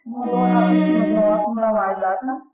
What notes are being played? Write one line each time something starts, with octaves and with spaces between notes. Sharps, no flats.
F#3 D#4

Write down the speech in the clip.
Ama doğru haklısınız, doğasında var zaten.